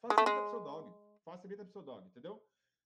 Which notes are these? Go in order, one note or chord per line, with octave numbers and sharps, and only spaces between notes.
G#3
A3
G#3